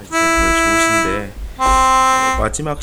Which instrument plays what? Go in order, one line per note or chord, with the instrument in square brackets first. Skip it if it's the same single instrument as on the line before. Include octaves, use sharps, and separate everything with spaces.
[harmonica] E4
C4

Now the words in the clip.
이제 아무래도 좋으신데 어, 마지막